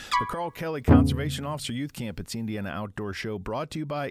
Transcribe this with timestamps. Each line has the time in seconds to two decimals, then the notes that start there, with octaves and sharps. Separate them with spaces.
0.12 B5 C#6 D6 G#6
0.88 E2 G#2 C#3 B3